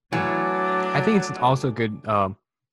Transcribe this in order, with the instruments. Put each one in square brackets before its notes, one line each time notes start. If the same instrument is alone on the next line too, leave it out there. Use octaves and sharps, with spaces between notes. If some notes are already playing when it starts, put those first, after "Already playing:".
[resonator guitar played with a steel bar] A2 E3 G#5 [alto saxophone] F#3 [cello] D4